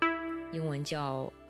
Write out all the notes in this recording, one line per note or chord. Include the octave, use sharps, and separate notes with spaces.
E4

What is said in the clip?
英文叫